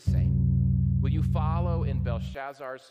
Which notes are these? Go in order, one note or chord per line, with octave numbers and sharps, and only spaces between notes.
C#2 F#2 C3 F#3